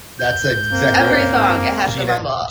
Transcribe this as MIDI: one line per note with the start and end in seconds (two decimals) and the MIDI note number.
0.19 1.47 91
0.72 2.08 58
0.72 1.98 60